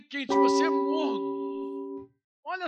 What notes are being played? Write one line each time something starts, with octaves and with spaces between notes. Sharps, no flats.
C#4 G4 B5